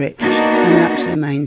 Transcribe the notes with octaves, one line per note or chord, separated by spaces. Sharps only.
A#3 B3 D4 D#4 F#4 A#4